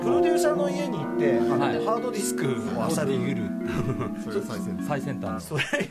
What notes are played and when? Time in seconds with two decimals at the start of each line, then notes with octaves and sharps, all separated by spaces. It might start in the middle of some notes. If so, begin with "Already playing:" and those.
Already playing: F3 B3 D#4
0.08 F#4
0.24 E3
0.32 B3
0.45 E3
0.55 D#3 F#3
0.79 E4
0.92 A2
1.02 A#2 B3
1.26 D3
1.50 A2 D4
1.73 A#4
1.97 F#4
2.21 B3
2.44 A2 A#3
2.67 F#3
2.91 D#4
3.14 F#3
3.38 B3
3.61 F4
3.84 D4
4.09 G#3
4.32 A#3
4.55 F#3
4.79 C#4
5.03 F#3
5.26 A2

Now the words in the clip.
プロデューサーの家に行って、あの、はい。ハードディスクを漁る。ルっていう。それが最先端。最先端の。それ